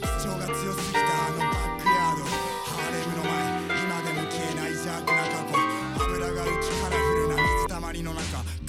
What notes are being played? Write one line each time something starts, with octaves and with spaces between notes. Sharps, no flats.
A#3 D4 G4 E5
A#3 D4 G4
A#3 D4 G4 A#5
A#3 D4 G4 A#5
B3 D#4 G4 B5
B3 D#4 G4 A#5
B3 D#4 G4
B3 D#4 G4 F#5
B3 E4 G4 F5
F5
B3 E4 G4 F#5
B3 E4 G4
B3 E4 G4 C6
A3 C4 D#4 G4 C#6
A3 C4 D#6
A3 C4 G4 C6
A#5
A3 C4 G4 B5
A3 D4 F4 B5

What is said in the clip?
主張が強すぎたあのバックヤード。ハーレムの前。今でも消えない邪悪な過去。油が浮きカラフルな水たまりの中。